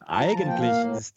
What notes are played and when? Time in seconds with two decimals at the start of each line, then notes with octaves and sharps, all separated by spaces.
0.11 F3 A5
0.24 F3 A#5
0.35 A5
0.44 A#3 G5
0.60 A#3 F5
0.76 A2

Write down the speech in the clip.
Eigentlich ist